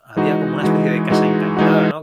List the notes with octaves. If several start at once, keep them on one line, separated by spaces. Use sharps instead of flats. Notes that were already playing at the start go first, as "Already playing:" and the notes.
E3 G#3 D#4 F#4
E3 G#3 D#4 F#4
E3 G#3 D#4 F#4
E3 G#3 D#4 F#4